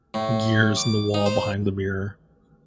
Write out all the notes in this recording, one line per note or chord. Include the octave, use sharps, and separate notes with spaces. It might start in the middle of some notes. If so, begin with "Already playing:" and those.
A2
D6
D#4
C5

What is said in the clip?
gears in the wall behind the mirror